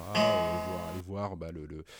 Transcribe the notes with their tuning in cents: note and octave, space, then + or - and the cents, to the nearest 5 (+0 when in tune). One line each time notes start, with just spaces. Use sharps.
F3 -45 G#3 +30